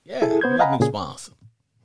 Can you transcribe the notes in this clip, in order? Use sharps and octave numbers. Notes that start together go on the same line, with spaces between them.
E4 G#4 A4
B3 C5 G6 G#6
D#5 F5 F#5 G#5 A#5 B5
A#2 C#3 G#4